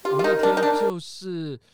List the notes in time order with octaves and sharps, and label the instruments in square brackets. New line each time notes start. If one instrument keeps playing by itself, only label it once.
[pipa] F4 [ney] G4
[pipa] F4
[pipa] D#4 [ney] A#4
[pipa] D4 [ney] A#4
[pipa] D#4
[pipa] D4 [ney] A#4